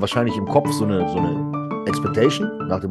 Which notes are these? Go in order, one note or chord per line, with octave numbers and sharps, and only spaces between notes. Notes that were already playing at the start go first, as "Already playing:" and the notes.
D4 C#6
A3 B5
D3 G5
D3 B5
D4
A3 G5
D3 A5
D3
D4 D6
A3 C#6
D3 D6
D3 E6
D4 D6
A3 F#6
D3 E6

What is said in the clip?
wahrscheinlich im Kopf so eine, so eine Expectation, nach dem